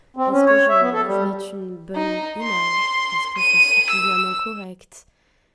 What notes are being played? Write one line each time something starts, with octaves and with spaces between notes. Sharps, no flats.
C4
C#4
C#5
E5
B3
A4
G3
D#4
C6
D#7
E6